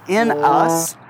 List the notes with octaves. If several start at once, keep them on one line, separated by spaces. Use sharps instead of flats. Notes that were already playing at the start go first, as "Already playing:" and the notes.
D3
E3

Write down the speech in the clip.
in us.